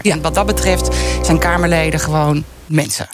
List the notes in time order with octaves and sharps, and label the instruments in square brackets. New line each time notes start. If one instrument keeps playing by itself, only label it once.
[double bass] B1 C4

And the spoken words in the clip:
Ja. En wat dat betreft zijn Kamerleden gewoon mensen.